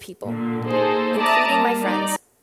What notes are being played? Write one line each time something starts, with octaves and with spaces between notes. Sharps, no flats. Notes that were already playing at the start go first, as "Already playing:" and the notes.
A#2 D3
A#3 D#4 G#4 A4 C5
D5 E5 A5 A#5 D6 D#6
G3 A#3
D#4 D5 A#5